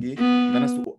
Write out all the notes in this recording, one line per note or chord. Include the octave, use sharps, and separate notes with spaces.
B3